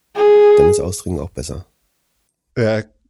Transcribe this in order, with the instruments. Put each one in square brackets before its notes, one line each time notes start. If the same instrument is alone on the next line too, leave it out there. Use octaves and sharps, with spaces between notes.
[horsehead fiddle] G#4